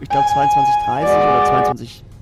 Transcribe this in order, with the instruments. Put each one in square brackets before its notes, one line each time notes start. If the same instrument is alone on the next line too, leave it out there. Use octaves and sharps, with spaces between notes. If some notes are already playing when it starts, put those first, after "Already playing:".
[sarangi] G#5
[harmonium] G#3 B3 F#4 [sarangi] D5